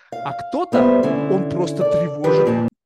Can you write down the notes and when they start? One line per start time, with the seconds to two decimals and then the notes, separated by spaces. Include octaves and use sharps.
0.12 F5
0.72 G3 B3 C5 D#5 E5
1.03 D3 C#4 E4
1.81 A4 D5
2.24 D#3 F3 D4 G4 B4
2.46 F2 A#2 A5